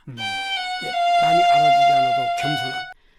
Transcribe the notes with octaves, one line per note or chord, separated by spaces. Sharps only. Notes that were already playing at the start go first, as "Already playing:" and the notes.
G5
F#5
F5
F#5